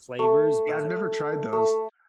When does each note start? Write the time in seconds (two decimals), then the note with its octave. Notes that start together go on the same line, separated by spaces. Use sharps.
0.19 A3
1.53 A3